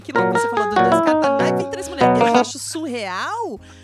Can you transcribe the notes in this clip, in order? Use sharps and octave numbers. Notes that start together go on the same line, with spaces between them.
A#2 F#3 A#4
A#4
G#4
A#2 F#3 F#4
E4
D#4
C#4
B2 F#3
B2 F#3 B3
A#3
B3